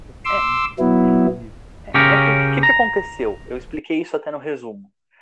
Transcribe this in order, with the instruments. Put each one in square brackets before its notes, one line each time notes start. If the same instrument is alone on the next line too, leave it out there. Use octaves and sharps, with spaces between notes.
[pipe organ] C6 D6 E6
F#3 B3 E4
[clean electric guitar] C#3 C#4 G4 A#4
A#5